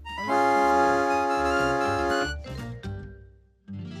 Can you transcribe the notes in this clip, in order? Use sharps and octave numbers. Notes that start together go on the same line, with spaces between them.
A#5
B5
C#4 F4 G#4 C6
D#6
E6
E6
F6
E6
F#6